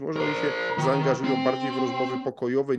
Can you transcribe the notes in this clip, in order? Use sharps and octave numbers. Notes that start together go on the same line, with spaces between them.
A#4 C5
D#3
C4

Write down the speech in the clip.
może oni się się zaangażują bardziej w rozmowy pokojowe